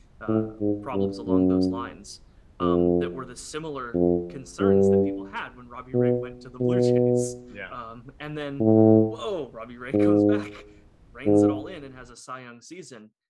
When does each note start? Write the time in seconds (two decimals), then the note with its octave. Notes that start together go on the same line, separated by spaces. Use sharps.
0.28 A2
0.61 G#2
0.94 G2
1.27 F#2
2.61 F2
3.94 F2
4.60 G2
5.93 B2
6.61 B2
8.60 A2
9.94 G#2
11.26 G#2